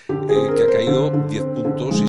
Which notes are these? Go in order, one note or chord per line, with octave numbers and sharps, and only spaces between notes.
D3 G4
G#4
C4
A#4
C4
C5
D3
D3
C4
D3
G#3